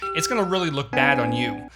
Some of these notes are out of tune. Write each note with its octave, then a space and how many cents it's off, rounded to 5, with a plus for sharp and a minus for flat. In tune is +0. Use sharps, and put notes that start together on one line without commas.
G4 +0 E6 +45
B3 +40 D4 +0 G#5 +0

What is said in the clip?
it's going to really look bad on you.